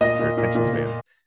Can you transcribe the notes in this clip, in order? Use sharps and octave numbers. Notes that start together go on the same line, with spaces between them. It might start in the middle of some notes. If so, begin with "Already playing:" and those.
A#2 D#5
A#2
A#2
A#2
A#2